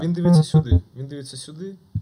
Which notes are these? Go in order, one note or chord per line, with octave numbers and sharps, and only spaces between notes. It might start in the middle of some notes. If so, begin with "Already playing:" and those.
F3
D#3
D#3
F2